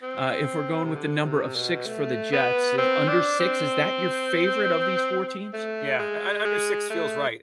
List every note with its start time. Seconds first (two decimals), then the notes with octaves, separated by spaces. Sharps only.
0.03 C4
0.84 C3
0.95 D3
1.25 C3
1.56 B2
1.86 A3
2.33 B3
2.78 C4
3.08 D4
3.40 C4
5.53 A3
5.99 G#3
6.45 G#3
6.90 A3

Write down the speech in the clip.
Uh, if we're going with the number of six for the Jets, is under six, is that your favorite of these four teams? Yeah, under six feels right.